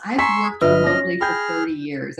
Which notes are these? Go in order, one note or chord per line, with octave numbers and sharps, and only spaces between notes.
G#5 A#5 C6 C#6 E6 B6
G1 F4 B4 D#5 E5 F6
C#4 A#6
G#4 G5 B5 F6 G6